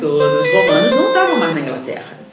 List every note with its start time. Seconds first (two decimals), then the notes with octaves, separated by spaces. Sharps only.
0.20 C5
0.44 B4
0.68 D5
0.92 C5
1.27 B4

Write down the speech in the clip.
Todo. Os romanos não estavam mais na Inglaterra.